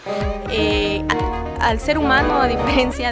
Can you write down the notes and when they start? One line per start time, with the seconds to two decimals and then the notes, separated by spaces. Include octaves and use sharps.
0.06 G3 G#3
0.58 D#3
1.12 A#3 F4 F#4
2.00 A3 D4 F#4
2.20 G3 B3 E4 G#4
2.59 A#3 C#4 D4 D#5